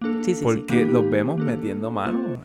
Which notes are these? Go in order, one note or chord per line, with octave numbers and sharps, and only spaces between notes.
A#3 D4 A4
D#3 A#3 D#4 G4
A#3 D4 A4
A#3 F4 C5